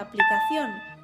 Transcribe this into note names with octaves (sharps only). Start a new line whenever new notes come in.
A5